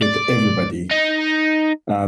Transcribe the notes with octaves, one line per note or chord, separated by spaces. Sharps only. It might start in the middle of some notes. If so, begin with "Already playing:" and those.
D5
D#4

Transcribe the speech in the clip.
with everybody, uh,